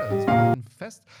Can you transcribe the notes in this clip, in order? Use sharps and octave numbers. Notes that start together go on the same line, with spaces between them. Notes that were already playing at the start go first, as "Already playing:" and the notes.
Already playing: D#5
G3
A#2 F5